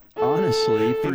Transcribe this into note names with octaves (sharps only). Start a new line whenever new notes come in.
A4